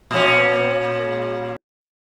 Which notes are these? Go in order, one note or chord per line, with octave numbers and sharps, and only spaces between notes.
A#2 C#4